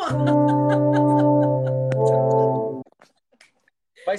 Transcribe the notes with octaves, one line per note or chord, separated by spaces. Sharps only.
C3 D4
A2 A3